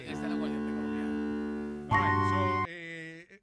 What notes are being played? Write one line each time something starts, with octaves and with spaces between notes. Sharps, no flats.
D2
G2 F#4 A5 C6 C#6 A#6